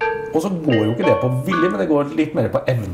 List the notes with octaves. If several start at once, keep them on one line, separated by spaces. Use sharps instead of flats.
A4 A#4 A5 G6 G#6
A#4 D5 G5 A#6 F#7
C#5 D5 A5 C#6 D7
C#6 D6 F#6 G#6